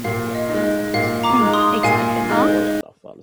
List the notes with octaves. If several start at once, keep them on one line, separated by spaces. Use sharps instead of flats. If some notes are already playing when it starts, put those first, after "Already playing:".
A#2 F5
D#5
G#3 D#4
D#5
A#2 F5
A#5 D6
G#3 D#4
C6 D#6
A#2 F5 G#5
G#3 D#4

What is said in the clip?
man helt enkelt. Mm, exakt. Känner Ja. jag i alla fall.